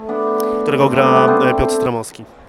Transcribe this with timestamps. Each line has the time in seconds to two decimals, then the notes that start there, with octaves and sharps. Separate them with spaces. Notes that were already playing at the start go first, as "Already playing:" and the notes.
Already playing: A3
0.09 B3 D4
0.80 A3 C4
0.97 G3 B3
1.16 G3 B3
1.27 A3 C4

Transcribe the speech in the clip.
którego gra e, Piotr Stramowski?